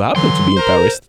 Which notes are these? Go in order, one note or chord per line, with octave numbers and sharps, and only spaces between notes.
D3 E3 F#3 C6
A#4 C5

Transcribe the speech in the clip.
happen to be in Paris,